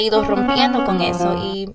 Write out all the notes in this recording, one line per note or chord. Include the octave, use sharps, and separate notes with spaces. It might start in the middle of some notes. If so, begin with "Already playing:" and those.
C#4
C#4
B3
C#4
B3
C#4
F#3
F3
F3